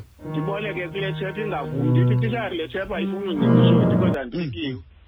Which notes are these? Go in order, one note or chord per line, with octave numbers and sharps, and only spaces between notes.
D#3
D#3
B2
G3
B2 E3 F3 G3 G#3 A#3
F#2 A#2 D3 G#3 C4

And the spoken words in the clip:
Ndiboleke kule tshepu ingavumi ndithi tishari le tshepu ayifuni unika ushoti kodwa ndipikiwe